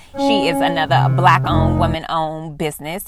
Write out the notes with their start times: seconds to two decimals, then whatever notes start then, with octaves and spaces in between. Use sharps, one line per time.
0.16 C#4
0.52 C#4
0.88 C3
1.47 F1 D#4